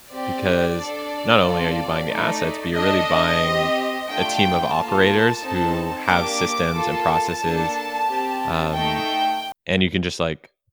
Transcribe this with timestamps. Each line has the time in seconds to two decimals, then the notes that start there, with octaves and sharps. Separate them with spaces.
0.10 C4 G4 D5
0.77 D4 A4
1.43 C4 F4 A4
2.10 A3 D#4 A4
2.76 D4 A4 D#5
3.43 C4 G4
4.09 A3 D4 F4 G5
4.75 A#3 F4 A4 A5
5.41 C4 D#4 A4
6.08 A#3 D4 G4 D6
6.75 A#3 F4 A4 A5
7.41 A#3 D4 A4
8.07 C4 G4
8.73 A3 D#4 A4 G5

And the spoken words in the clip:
Because not only are you buying the assets, but you're really buying a team of operators who have systems and processes. Um, and you can just like